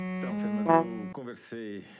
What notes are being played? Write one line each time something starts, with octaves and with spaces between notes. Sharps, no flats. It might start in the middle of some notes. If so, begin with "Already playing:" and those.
Already playing: F#3
G#3
E3 F#3